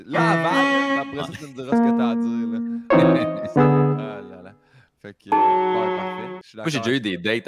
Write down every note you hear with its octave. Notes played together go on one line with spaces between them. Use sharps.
E3
C#4
A#3
E3 C4 D#4 F4 C5 C#5
D#5
D3 B3 G#4 E6
F#3 D#4 G#4 A5